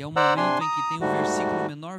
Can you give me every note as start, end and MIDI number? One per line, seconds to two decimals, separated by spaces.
0.16 0.34 72
0.16 0.34 74
0.16 0.34 78
0.16 0.34 82
0.16 0.34 88
0.37 0.58 48
0.37 0.58 62
0.37 0.58 80
0.37 0.58 84
0.61 0.95 82
0.61 0.95 87
1.01 1.66 44
1.01 1.66 55
1.01 1.66 57
1.01 1.66 66